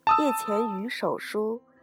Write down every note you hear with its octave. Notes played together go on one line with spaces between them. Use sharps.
A5 D#6 E6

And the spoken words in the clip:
叶潜宇手书